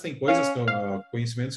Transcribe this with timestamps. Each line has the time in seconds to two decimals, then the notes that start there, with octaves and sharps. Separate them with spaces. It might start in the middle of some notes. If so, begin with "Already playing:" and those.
0.28 C#4 F5
0.68 F5